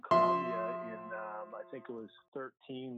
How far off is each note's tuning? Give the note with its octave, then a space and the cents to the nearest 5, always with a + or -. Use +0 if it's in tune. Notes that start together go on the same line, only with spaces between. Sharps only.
F3 +30 E5 +0 C6 +0